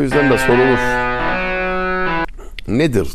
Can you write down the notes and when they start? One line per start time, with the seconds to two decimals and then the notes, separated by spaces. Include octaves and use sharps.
0.12 C3 C4
0.31 C3 C4
0.51 B2 B3
1.19 E3
1.28 F#3
2.06 E3